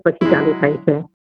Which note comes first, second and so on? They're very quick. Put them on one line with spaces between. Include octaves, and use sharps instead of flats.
E4 G#3 F#3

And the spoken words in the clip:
પછી ચાલુ થાય છે.